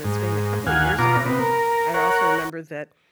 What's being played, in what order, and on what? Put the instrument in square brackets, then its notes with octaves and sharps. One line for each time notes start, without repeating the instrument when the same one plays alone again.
[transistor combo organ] G#2
D#2 F5 F#5 G#5
B2 F4 A#5 D6
C3 B3
A#4
A#4 C#5 F#5